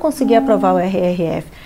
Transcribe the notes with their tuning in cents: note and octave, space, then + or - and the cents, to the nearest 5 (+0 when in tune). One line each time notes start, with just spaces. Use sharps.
C#4 -45